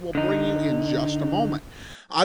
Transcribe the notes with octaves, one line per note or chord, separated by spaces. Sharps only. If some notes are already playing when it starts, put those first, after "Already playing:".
D3 D#4